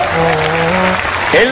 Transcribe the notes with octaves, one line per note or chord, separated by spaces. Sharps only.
E3
D#3
E3
F#3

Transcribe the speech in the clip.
Él